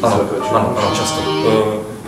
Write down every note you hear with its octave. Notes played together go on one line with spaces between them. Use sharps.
D#5 A5 D6
D#3
G4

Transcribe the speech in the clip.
to ano, ano, ano, často. Uh,